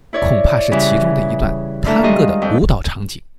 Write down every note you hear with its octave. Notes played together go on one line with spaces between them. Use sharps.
E4 C#5 D5
C#3 E3 G3 C#4
D3 E3 A3 A4 A#5
D#3 G3 G#3 F4 D#5
F2 G5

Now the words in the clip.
恐怕是其中的一段探戈的舞蹈场景